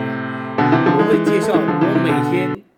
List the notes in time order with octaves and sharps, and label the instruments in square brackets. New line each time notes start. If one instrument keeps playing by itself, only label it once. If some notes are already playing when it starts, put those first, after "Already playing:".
Already playing: [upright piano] A2 C3
B2 D3
C3 E3
D3 F3
E3 G#3
E3 G#3
E3 G#3
A3
E3 G#3
D3 F3
C3 E3
C3 E3
B2 D3